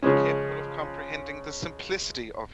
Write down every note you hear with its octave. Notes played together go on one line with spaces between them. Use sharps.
C#3 F3 G#3 C#4